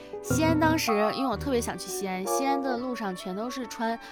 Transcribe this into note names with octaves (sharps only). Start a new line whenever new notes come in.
G#4
E2 A#2 B3 C4 B4 F6
F5 G5 C#6 D#6 E6
D#2
F#4
F4 A#4 C#5 F5 G#5 D6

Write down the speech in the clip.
西安当时因为我特别想去西安，西安的路上全都是穿